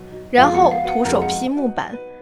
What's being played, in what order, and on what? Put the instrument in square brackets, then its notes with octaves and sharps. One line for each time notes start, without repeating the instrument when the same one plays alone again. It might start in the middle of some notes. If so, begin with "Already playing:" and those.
[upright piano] F2 F3 G#3 [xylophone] F5
[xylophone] F#5
F5
F#5
[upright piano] F2 F3 G#3 [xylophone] A#4 A#5
[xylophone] F#5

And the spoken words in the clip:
然后徒手劈木板，